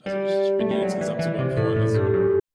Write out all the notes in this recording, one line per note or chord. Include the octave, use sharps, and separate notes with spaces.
G3 D5
A3
G3
F#3
E3
E3
C3
A2 A4
A2
G2 G4
F#2